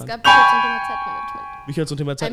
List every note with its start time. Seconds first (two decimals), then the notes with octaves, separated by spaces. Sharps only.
0.25 G5 G#5 B5 C#6 G6 F7